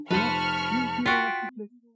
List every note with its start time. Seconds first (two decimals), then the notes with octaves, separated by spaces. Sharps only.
0.11 F1 B4 C5 A5 B5 C#6 F6 D#7
1.06 F4 F#4 G5 B6 C#7 D7